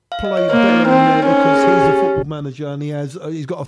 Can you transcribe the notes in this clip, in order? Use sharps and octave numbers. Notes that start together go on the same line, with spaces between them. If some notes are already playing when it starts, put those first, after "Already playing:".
F5
D#5
C#5
A#3 C5
D#4
C4
D#4
C5
C#4 A#4
G#4
G#4
G4
G4